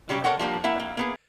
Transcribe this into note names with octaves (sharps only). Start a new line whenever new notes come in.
F#3 G3 C#4 G4
A4 A#4 C5 C#5 F#5 G5
F3 G3 A#3 D4
A#3 E4 E5 F#5
A#3
A#3 B3 G#4